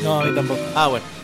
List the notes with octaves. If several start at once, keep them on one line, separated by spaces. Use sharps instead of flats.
C3 C4 D#4 F#4
D5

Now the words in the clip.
No, a mí tampoco. Ah, bueno.